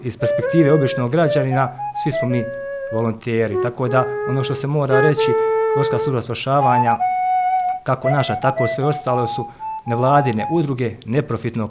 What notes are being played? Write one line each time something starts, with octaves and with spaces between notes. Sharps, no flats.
D5
B4
C#5
D5
F#5
G#5
G#5
E5
C#5
F#4
G#4
G#4
A4
G#5
A5
G#5
F#5
E5
F#5
E5
F#5
G#5
E5
F#5
G#5
A5
G#5
A5
G#5
G#5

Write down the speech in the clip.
iz perspektive običnog građanina, svi smo mi volonteri. Tako da, ono što se mora reći, Gorska služba spašavanja, kako naša, tako sve ostale su nevladine udruge neprofitnog